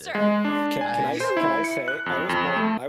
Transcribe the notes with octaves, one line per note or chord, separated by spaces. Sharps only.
G#3
D4
G#5
C5
E4
C#7
F#6
F2
F2
A3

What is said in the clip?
it. Sir. Can, can I- I, can I say I was born I